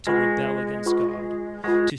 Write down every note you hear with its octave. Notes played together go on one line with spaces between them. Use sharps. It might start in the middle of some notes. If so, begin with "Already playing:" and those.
G#3 F4 B4 F#5 C#6
F4 B4 F#5 C#6
G#3 F4 B4 F#5 C#6